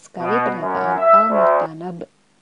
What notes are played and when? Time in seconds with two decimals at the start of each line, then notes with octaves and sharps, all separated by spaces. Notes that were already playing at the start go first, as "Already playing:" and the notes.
0.18 B2
0.59 F#2
0.97 E5
1.28 D2